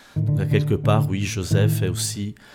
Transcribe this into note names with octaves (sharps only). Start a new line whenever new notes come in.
A2 D#3
D3
D3
A2 D3
A2 D#3